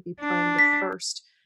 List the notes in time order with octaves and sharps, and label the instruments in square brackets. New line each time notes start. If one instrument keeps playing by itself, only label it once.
[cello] D4
[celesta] B6